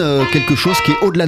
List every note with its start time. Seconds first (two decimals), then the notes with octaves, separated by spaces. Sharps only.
0.19 F4
0.66 A#4 E5